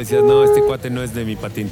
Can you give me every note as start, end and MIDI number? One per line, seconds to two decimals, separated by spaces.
0.12 0.69 68